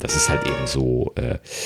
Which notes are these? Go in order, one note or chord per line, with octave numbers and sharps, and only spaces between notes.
A#4
D5
C#5